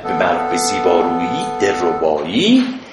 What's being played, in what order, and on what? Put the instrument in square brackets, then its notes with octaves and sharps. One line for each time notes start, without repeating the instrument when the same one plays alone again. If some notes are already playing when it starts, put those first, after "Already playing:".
[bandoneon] B3 A4